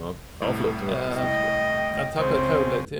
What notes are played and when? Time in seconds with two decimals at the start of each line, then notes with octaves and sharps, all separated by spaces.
0.42 C2 A2
1.17 D#5 G5
2.18 C#2 G#3 C4 C#4 C5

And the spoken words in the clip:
Ja, ja förlåt. Det var ett Eh, stickspår. Jag tappade tråden lite.